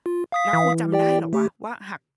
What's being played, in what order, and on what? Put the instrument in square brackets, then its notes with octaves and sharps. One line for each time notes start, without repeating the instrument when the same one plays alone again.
[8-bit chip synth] F4
F5 D#6 B6
[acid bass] E3
[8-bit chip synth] G4 D5 G5
A3 G4